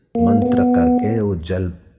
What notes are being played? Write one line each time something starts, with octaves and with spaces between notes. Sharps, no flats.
A#3
B3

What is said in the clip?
मंत्र करके वो जल